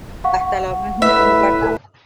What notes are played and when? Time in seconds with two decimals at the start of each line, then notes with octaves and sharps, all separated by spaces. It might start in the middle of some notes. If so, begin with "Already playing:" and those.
0.24 F5 F#5 C#6
1.02 A2 B4 E5